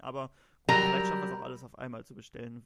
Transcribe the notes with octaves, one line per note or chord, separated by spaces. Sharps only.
F#3 G3 A#4 A#5